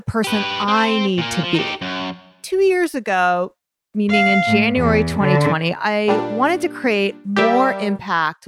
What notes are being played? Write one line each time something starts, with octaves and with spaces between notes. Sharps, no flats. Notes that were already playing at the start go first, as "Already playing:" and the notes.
G4 B4
C4 C5
A#2 A#3
F3
D#4 G4
F#2
F5
A2
E2
D3
A#2 G3 D4
G3 G4 A#4 D5 E5